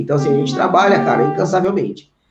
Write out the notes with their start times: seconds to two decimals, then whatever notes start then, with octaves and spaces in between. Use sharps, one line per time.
0.17 C4 G4
0.27 A#3
0.37 C4
0.52 F#4
0.72 G3
0.80 A3
0.87 A#3 G4
1.10 D3
1.34 D#3
1.48 G3